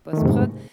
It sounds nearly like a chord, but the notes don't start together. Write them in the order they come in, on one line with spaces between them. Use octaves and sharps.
D#3 A3 F2 C3 G#2